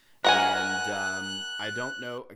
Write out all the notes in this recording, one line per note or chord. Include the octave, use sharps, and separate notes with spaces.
A#4 F#5 G#5 F#6